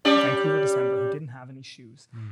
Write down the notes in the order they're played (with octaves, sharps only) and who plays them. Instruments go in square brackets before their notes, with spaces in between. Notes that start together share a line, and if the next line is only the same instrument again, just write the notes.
[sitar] G3 C#4 D5